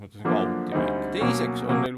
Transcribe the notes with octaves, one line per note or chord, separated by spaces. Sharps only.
F#2 D3 F3 A#3 D4
D2 D3 G3 C4 D#4
B2 F#3 A#3 C#4
B2 F#3 A#3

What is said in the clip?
mõttes nagu out'i mängib. teiseks on neil